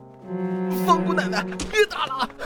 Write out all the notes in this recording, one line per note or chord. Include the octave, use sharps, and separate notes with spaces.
F3 F#3